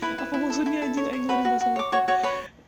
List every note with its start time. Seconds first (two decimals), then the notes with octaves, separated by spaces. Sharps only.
0.02 E4 B4 B5
0.18 E4
0.34 E4
0.50 A4
0.66 E4
0.82 A4
0.97 C#5
1.13 C#5
1.29 F#4 B4 B5
1.45 F#4
1.61 F#4
1.76 C#5 D6
1.92 F#4 C#5 C#6
2.08 F#4 C#5 C#6
2.23 B4 C#5 B5